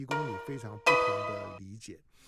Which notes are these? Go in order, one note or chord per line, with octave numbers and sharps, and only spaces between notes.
A#4
E3 B4 D#5 B5